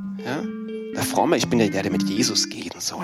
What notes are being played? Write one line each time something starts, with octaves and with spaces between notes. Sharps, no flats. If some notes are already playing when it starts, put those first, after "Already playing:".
Already playing: G3
A4
A3
A4
C4
F4
E3
D4
G3
E4